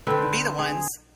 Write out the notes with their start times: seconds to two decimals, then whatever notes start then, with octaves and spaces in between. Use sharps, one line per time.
0.07 D3 C4 B4 G5
0.59 G#4